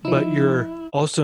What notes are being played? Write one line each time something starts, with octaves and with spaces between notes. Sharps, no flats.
F3 D#4 E4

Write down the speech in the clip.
but you're also